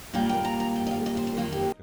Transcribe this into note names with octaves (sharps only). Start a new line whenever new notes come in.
A#2 G3 A#3 G5
G5
A#5
A#5
G5
D#5
F5
D#5
C5
C5
F2 D#3 A#3 F4
G4